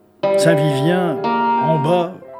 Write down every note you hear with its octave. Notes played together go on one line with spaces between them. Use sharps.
G3
A#3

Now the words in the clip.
Saint-Vivien, en bas,